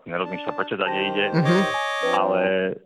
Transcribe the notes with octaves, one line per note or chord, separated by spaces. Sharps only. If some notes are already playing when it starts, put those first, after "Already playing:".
D4 A5
D#3 G4 C5 A5 A#6
C#5 D#5 D6
G#5
F3 C4 D4 B4